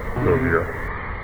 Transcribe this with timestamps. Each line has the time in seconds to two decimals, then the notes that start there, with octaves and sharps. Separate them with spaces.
0.16 B2
0.22 D3
0.28 C3